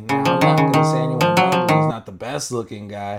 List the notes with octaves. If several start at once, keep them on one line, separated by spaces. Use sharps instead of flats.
C#3
F3
D#3
C#3
D#3
F3
F#3
F3
D#3